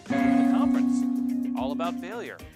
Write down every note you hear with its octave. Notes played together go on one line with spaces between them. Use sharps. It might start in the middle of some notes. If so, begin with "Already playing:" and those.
B3 C#4 C#5 F5